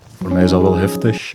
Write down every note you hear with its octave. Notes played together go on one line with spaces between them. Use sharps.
F#3
C#4
D#4
F3
G#4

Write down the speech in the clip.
voor mij is dat wel heftig.